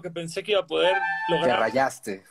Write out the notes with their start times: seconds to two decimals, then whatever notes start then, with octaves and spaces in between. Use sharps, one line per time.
0.84 A5
0.92 G5
1.01 A5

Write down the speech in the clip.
que pensé que iba a poder lograr. Te rayaste.